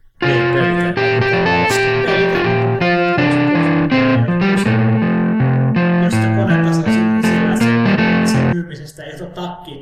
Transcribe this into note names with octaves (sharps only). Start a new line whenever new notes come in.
C3 F4
F3
A#2 G4
G4
F3
A4
A#2 G4
F3 G4
F4
A#2 G4
F3 F4
C3 D4
E3
A#2 C4
F3
G3
G3
A#2 A3
F3
C3
F3
A2
E3
A2 A3
F3 A3
A#2 A#3
G3
F3 A3
C3